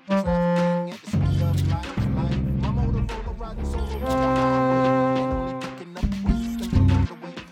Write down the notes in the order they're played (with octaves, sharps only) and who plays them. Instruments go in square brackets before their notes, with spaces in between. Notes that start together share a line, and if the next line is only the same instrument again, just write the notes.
[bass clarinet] G3
F3
[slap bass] F#2 C#3 E3 G#3
D1 C2 A2 D3
[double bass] C#2
C3 C4
[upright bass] G3
A#3
C2 F#2